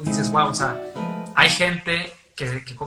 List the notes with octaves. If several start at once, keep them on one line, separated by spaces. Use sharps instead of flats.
D#3 G#3 B3 C4 D#4 E4
F#4 D5 E5
F3 G#3 A3 A#4 B4 D#5
D#3 F#3 A#3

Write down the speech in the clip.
dices, wow, o sea, hay gente que,